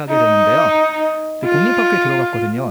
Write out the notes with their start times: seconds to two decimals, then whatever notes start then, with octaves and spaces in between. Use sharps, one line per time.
0.10 D#4
1.45 F4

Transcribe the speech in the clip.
하게 되는데요. 근데 공립학교에 들어갔거든요.